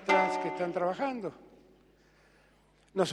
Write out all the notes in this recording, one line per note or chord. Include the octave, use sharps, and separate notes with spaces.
F#3 D4 D#4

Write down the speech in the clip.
trans que están trabajando. Nos